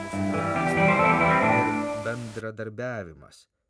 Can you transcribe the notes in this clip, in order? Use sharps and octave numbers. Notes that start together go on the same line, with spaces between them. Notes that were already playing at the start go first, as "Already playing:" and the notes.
Already playing: E4
G2
E3 G3
E2 G4
G4
E3 G3 D5
C5
E2 A4
E4
G4
E3 G3 E4
C4
A2 D4